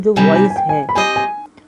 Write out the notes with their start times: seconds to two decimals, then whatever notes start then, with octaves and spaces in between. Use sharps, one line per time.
0.16 C3 G3 C4 D#4 G#5
0.35 G#5
0.50 G#5
0.56 G5
0.69 G#5
0.89 B5
0.95 C4 G4 C5 D#5 G#5
1.16 G#5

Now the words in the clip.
जो वॉइस है